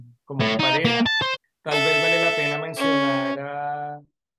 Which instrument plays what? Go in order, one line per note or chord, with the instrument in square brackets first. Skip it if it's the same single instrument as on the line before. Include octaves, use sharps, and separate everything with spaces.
[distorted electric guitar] A2
D#4
A#3
A5
C5
[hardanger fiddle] A4 E5
C#4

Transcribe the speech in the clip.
como pareja. Tal vez vale la pena mencionar a